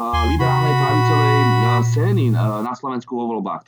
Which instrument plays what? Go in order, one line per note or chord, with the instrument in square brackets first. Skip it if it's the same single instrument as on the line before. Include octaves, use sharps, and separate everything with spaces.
[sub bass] D#2 [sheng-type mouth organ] G#5 C6
[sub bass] C3 [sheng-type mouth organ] F#4 B5
[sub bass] A#2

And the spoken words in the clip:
liberálnej pravicovej uh, scény uh, na Slovensku vo voľbách.